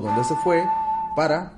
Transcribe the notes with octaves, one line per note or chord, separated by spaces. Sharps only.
A5